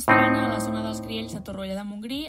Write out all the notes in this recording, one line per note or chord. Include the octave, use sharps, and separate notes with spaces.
A2 C4 D#4